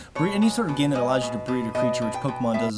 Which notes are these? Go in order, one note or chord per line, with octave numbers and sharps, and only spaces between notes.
B2 C#5
G#3
B2
G#3 D#5
B2
B2
B2 D#5
B2
G5
B2
B2 E5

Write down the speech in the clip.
breed, any sort of game that allows you to breed a creature, which Pokemon does